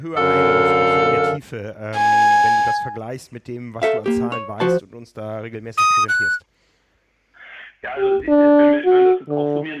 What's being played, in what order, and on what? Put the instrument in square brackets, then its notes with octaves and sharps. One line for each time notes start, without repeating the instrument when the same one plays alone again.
[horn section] F#2 D3 A4 F5
[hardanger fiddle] G#5
[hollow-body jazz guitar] A4 E5 F5
A#3 G4
C#5
F3 F#4 C5 A5
[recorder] D#6
F#6
[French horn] G4
D4
F#4
D3